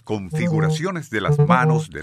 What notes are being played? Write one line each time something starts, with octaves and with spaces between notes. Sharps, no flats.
D#3
F3
D#3
D3
D3
F3
D#3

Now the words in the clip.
configuraciones de las manos de